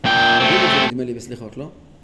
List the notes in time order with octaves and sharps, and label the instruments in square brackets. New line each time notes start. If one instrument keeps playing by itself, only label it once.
[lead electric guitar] A#2 G5
A3 C4